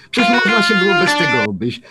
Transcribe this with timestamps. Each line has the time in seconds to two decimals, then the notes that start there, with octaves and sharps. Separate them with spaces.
0.20 F4
0.34 F#4
0.49 F4
1.07 D4